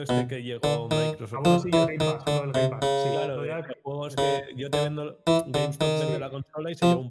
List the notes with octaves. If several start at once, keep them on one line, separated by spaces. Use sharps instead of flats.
B2
D3
D#3
F3
E3
D#3
D3
C3
C#3
C#3
D3
E3
D3
D#3
F3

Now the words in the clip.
este que llegó Microsoft. Ah, bueno, sí, el Game Pass, lo del Game Pass, sí. Claro, de juegos que yo te vendo, GameStop vende la consola y se lleva un